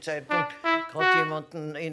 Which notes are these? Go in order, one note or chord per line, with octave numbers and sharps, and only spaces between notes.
D4
E4
F#4